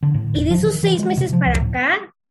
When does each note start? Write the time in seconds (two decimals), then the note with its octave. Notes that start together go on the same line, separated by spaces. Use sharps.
0.03 D3
0.14 A2
0.35 E1
0.50 F3
0.63 D#3
0.83 E3
0.98 G#3
1.17 C3
1.33 F3
1.46 C#2
1.61 A2